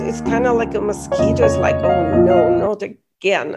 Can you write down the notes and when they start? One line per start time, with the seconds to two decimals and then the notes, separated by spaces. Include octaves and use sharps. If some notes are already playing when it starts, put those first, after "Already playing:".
Already playing: D#2 D#3
0.25 C#2 C#3 F3
1.12 C#5
1.18 F1 D#2 C#3 F3 D#5
1.42 C#5
1.65 D#5
1.83 D#5
1.89 F5
2.12 A#1 A#2 F3 D#5
2.30 F5
2.36 D#5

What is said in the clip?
It's kind of like a mosquito. It's like, oh no, not again.